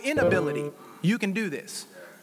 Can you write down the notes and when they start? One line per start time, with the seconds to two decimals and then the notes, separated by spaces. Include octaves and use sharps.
0.16 D#3
0.22 F3
0.27 A#2
0.32 D3